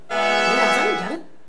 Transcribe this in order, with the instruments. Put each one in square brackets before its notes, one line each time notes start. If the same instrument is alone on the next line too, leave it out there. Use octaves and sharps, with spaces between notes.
[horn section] A#2 G#3 B3 E5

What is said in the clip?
凭了人。强，